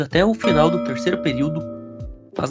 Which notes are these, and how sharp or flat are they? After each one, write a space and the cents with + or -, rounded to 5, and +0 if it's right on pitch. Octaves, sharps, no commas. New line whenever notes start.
A#3 +30 D5 +0 D#6 +25